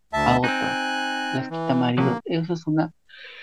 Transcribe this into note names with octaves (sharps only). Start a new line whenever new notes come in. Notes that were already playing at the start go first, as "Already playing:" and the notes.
D2 E5 A5
C4 D#4 G#5 F#6
E3
C3 F3 F#3 A#3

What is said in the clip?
a otros, les quita marido, eso es una